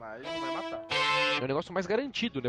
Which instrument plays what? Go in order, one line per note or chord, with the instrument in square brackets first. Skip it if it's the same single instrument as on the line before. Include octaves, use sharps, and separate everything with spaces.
[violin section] E4
[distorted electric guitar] D3 A4 [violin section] C5